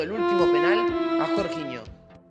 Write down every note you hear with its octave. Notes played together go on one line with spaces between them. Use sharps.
F4
E4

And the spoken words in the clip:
el último penal a Jorginho.